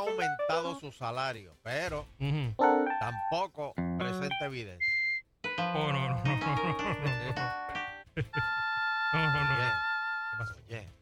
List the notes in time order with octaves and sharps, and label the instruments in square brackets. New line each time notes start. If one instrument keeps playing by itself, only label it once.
[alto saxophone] A4
F#5
D5
B4
C#4
[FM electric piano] C4 D4 A4 A#4 F#5
G5 A5
[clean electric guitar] F2
F#3
G5
[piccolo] C7
[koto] B4
F3
D#4
C#4
A#4
D4
A5
F#4
G4
[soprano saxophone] A5 [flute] F6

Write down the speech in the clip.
aumentado su salario, pero uh -huh. tampoco presenta evidencia. Oh, no, no, no, no, no, no, no. no, no, no. ¿Qué pasó? Oye,